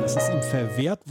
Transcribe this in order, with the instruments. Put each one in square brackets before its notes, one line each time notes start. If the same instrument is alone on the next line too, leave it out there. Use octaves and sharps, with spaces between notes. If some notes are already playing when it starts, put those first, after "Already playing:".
Already playing: [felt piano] B2 A3 D#4 F#4 [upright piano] C#5
[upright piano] D#5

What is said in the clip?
Es ist ihm verwehrt